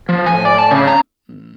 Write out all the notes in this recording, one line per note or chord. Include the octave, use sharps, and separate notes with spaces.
F3
G#5
D5
A5
C#3
A#5